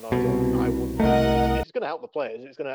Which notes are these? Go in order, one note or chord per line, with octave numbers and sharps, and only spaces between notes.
C2 B2
C2 A3 A#4 D#5 F#5